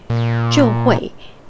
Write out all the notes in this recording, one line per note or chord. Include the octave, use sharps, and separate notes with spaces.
A#2